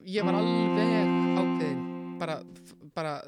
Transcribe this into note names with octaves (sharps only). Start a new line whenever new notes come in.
F3 C4